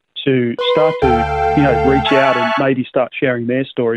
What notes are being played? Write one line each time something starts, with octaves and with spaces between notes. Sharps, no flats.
B4 C6
D2 A4 F5 G5
E5 G#5 A5 C#6 F6 F#6